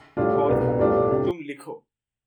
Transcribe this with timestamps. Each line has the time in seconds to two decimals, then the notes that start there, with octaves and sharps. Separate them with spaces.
0.17 A2 G3 D4 F4
0.49 C2 B2 B3
0.79 A2 G3 D4 F4
1.11 C3